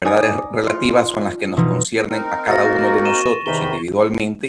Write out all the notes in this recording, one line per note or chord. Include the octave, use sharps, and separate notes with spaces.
D#4 D5 G#5 D#6
F4
B2 E3 F3 D#4
C4 D#4 A#4
A#3 F#4 A6 A#6
C#6 D#7 E7
E2 C3 D#3 D#4 B5 G7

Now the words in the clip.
verdades relativas son las que nos conciernen a cada uno de nosotros individualmente